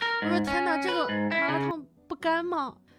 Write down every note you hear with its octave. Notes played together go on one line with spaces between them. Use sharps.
A#4
G#2
C#4
B4
G#2
E4
C#3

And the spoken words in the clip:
我说天哪，这个麻辣烫不干吗？